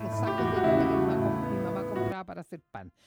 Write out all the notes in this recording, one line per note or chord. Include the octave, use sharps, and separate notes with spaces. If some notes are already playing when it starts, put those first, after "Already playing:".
Already playing: A2 A3
A2
G4
E2 F#4
G4
F#4
C#3 E4
A3
A2
B3
B3
A2 F#4